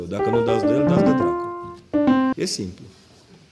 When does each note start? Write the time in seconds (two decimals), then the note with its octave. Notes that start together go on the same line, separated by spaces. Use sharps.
0.19 G4
0.33 A#4
0.48 G4
0.63 D4
0.78 D4
0.87 F3
0.96 G3
1.02 D4
1.06 C4
1.20 F4
1.94 D4
2.07 C4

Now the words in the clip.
Dacă nu dați de El, dați de dracu. E simplu.